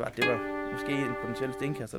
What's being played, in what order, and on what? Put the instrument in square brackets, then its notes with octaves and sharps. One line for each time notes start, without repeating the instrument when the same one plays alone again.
[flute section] D4 [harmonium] G4 [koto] G#4